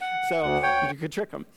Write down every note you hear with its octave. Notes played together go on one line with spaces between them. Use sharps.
F#5
D2 F#5
C#5 G5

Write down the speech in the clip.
so you could trick them.